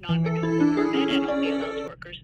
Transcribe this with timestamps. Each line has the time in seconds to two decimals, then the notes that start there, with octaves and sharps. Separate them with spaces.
0.09 E3
0.26 A4
0.43 E4
0.60 D4
0.77 G#4
0.94 C#4
1.11 C#4
1.28 D5
1.46 A4
1.62 A4